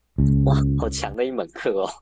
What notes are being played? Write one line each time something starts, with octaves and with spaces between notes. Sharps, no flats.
C#2